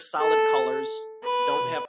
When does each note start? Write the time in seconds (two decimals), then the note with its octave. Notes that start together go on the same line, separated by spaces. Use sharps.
0.20 A4
1.24 B4